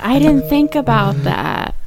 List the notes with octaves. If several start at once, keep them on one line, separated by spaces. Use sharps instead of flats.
D#3
C#3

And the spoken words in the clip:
I didn't think about that.